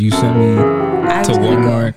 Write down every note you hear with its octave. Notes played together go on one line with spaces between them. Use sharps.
F#2 A4
A#4
C#3 E3 G#4
G4
F#4
B1 F4
F#4
B2 F#3 B3 E4